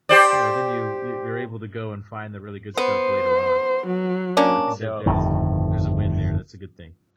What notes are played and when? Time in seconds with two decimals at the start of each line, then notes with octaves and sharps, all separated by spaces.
0.09 G4 C5 D5
2.77 B3 C5
3.87 F#3
4.37 A#3 C#4 D4
5.06 G1 F2 A2 D#3